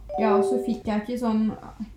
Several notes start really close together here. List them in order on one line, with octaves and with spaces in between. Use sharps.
D5 F#5 G4